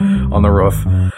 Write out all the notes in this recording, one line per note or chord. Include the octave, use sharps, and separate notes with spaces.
G3
C2
E2
G#1
F#2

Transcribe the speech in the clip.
on the roof.